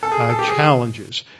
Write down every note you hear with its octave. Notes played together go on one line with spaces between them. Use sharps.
A4
G#4
A4
G4
G#4